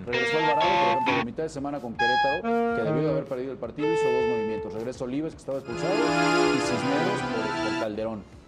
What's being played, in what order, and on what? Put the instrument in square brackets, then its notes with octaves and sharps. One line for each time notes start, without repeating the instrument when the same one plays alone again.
[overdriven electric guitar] A#3
[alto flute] A5
[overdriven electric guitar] F4 C#5
G2 C#3
[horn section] G#5
A#3
D#3
[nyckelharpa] A4
[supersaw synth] E3 D4 F4 G#4 F6 D#7
C3 B3 B4 G5
E4 A5 F6